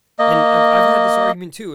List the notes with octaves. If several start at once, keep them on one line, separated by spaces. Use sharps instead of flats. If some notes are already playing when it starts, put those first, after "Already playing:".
A#3 D#5